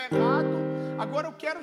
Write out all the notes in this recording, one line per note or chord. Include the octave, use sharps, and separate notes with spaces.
D#3 G3 C4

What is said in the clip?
é errado. Agora eu quero